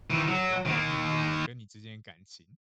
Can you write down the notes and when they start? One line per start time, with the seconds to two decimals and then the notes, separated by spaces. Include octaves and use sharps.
0.10 D#3 E3
0.28 F#3
0.66 D#3 A#3